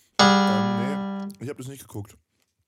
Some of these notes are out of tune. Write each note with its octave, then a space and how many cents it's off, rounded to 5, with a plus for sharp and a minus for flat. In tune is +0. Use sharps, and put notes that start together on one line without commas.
G3 +5 G#4 -5 F#5 -30